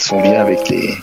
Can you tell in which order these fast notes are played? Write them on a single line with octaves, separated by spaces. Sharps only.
G#4 D5 E4 G#3 C5